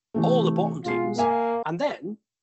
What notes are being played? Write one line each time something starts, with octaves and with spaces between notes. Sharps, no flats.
C3 E3 A3
B2 G#3 F4 C7
A#3 E5 G#5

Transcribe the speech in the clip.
all the bottom teams, and then